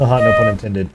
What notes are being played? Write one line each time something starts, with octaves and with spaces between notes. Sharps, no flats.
D#5